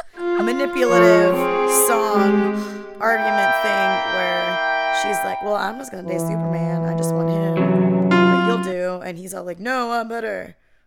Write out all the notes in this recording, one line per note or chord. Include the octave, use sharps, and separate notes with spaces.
F4
F3 C#5
C4 G#4
G#3 G4
A#3 E4 E5 G5
E3
F#2 C3 F#3
F4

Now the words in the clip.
manipulative song argument thing where she's like, "Well, I'm just gonna date Superman. I just want him, but you'll do." And he's all like, "No, I'm better.